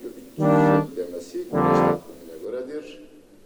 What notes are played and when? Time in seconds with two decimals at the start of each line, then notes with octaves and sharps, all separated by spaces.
0.39 D#3 G3 A#3 D4
1.51 F2 D3 G3 A#3